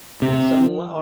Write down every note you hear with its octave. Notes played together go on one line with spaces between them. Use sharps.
C3